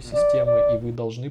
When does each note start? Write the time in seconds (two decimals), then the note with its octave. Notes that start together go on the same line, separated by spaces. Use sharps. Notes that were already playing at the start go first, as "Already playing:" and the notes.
0.14 D5
0.46 D5